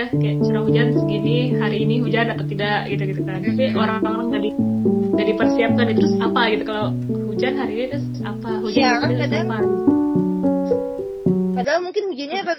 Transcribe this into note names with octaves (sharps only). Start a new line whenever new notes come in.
D3
A3
D3
E4
D3
A3
D3
E4
D3
A3
D3
E4
A2
G3
E4
C#4
A2
G3
E4
C#4
A2
G3
E4
C#4
B2
A3
F#4
D4
B2
A3
F#4
D4
B2
A3
F#4
D4
F#3
C#4
B4
G4
F#3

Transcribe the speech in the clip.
kayak curah hujan segini hari ini hujan atau tidak gitu gitu kan. Tapi orang-orang nggak di nggak dipersiapkan itu terus apa gitu. Kalau hujan hari ini terus apa? Hujan Iya, hari kan ini terus kadang- apa gitu. Padahal mungkin hujannya